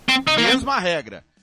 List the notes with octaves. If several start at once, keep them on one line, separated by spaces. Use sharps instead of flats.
C4
D#4
A#3
C4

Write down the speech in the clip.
Mesma regra.